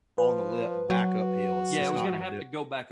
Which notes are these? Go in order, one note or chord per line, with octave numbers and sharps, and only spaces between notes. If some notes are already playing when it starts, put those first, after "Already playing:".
F3 B4
F#3 F#4